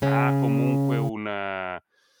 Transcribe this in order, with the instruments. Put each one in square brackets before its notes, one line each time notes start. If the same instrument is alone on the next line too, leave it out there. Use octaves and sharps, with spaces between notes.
[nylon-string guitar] C#3 C#4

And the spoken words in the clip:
ha comunque un...